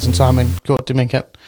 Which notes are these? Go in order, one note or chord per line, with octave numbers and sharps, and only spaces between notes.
F2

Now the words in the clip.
sådan, så har man gjort det, man kan.